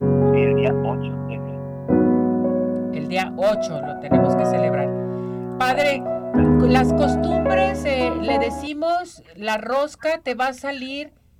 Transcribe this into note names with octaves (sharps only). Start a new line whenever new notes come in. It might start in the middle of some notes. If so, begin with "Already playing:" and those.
Already playing: F#2 C#3 G#3 B3
G#4
G#2 F#3 B3 B4
C#5
E5
F#5
B2 F#3 B3 E5
D#5
F#5
E5
D#2 D#3 G#3 B3
E5
F#5
E5
E5
C#5
E4
C#4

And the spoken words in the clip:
¿sí? el día 8 de enero. El día 8 lo tenemos que celebrar. Padre, las costumbres, eh, le decimos, la rosca te va a salir